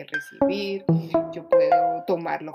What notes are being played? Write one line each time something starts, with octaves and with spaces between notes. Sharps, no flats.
G6
C#4
E3
E4
C5
F5